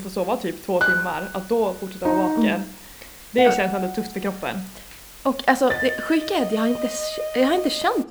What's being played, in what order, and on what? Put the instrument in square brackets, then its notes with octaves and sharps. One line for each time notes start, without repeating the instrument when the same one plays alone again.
[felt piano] F#6
D#4
[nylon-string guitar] F#5
[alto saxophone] D#5 [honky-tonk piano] A6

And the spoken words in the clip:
får sova typ två timmar, att då fortsätta vara vaken. Mm. Det känns ändå tufft för kroppen. Och alltså det sjuka är att jag har, inte, jag har inte känt